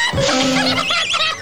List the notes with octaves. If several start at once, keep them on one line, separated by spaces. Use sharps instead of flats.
C#5
C5
D4
C4